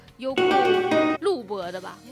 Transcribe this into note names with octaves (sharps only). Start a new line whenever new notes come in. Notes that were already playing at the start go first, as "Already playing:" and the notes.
F#4
G4
F#4
D#4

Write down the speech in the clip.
优酷录播的吧？